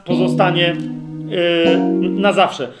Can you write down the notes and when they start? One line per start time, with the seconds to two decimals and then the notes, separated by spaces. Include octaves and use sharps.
0.09 D#3 B3 D4 D#4
1.65 F#3 C#4 E4 F#4 A#4 F5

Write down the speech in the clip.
pozostanie e, na zawsze.